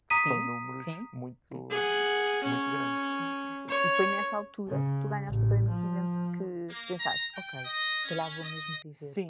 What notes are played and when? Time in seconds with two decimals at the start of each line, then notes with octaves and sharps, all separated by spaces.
0.10 A#5 D#6 B6 D#7
1.70 G#4 F#5
2.43 C#4
3.68 C#5
4.68 C#3
5.27 A1
5.69 F3
6.70 A#3
6.99 A#5
7.35 G5
7.65 D#5
8.05 C#4
8.43 D#5